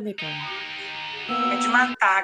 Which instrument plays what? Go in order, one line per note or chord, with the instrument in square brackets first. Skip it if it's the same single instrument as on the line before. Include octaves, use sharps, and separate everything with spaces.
[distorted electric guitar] D#4 G4
[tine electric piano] A#3 B3 [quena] E6